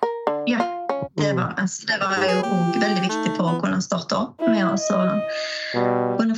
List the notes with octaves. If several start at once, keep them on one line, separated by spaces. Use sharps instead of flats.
A#4
D3
F4
C#4
G#2 G4
G#4 B4
A#3 G4
F4
A3 D#4
B3
E4
D#5
B2 G3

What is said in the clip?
Ja, det mm. var, altså, det var jo òg veldig viktig for å kunne starte opp med å kunne